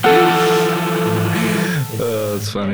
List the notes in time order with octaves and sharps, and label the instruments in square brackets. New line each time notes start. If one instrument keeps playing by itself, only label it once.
[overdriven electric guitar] E3 F3 [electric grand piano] A4 F#5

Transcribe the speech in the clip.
no. It's, Oh, uh, that's funny.